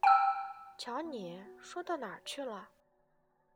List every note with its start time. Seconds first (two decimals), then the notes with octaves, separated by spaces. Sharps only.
0.03 G5 E6